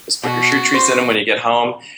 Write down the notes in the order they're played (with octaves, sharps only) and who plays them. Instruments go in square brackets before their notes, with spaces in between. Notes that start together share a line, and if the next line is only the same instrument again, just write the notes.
[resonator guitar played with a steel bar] B2 [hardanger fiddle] F#4
[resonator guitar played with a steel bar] C5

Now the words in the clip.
is put your shoe trees in them when you get home,